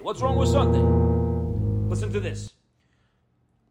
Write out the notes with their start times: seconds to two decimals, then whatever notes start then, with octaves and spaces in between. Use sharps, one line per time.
0.19 E2 A#2
1.45 G#1